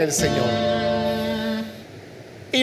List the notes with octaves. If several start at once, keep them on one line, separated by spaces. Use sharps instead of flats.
G#1 D#2 A3 F4 D5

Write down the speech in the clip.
el Señor. Y